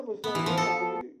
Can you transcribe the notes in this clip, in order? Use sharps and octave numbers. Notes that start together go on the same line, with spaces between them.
B3
E3
F3
A4